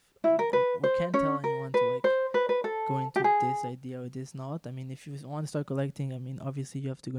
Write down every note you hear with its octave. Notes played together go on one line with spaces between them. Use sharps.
E4
A#4
B4
C5
C#4 C#5
A#4
B4
C5
B4
B4
A4
G4
G#4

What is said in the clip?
I mean, um, we can't tell anyone to like go into this idea or this not. I mean, if you want to start collecting, I mean, obviously you have to go